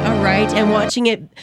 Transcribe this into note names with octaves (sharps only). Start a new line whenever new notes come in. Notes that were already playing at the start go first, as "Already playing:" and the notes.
Already playing: F2 D3 F3 A3 D4 D#5 G5